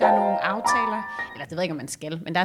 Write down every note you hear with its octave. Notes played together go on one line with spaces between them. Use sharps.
C5 D#5 F5 G5 A5 A#5
A#5 B5 D6 A6
A#6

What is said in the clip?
Der er nogle aftaler, eller det ved jeg ikke, om man skal, men der er